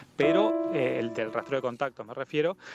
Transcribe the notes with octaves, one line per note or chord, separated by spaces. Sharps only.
E4 F4 D5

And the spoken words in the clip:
pero eh, el del rastreo de contactos me refiero,